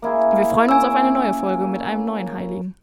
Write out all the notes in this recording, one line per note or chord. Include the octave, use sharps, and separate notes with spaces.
A#3 E4 G#4
C#4 G#5 E6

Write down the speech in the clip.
Wir freuen uns auf eine neue Folge mit einem neuen Heiligen.